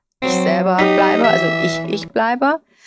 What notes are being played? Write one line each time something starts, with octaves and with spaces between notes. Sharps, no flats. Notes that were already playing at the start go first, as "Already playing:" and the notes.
F#3 C4
D#4 G4 B6
E3 E5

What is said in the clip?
ich selber bleibe, also ich ich bleibe